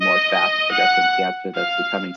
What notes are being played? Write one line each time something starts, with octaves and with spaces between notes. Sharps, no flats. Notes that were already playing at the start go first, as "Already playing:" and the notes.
Already playing: D#5
D#5
F#5
F5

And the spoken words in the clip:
more fast progressing cancer that's becoming